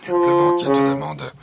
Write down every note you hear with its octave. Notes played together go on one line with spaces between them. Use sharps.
F3
C#3